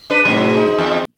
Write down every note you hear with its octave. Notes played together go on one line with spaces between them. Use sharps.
D4 B4
G#2 C3 F#3
D#4
E2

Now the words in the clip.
mm,